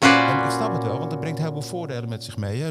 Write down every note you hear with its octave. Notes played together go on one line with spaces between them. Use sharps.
A#2 C#4 F#4 B4 C5 D5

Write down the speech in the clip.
En ik snap het wel, want het brengt heel veel voordelen met zich mee. Hè?